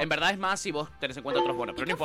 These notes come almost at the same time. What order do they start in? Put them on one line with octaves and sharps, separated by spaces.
B4 F4 A5